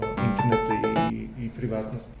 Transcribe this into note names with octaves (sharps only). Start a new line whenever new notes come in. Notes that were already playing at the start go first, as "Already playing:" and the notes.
A4
G2
A5
A4
A5
A4
E3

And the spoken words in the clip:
interneta i, i, i privatnosti.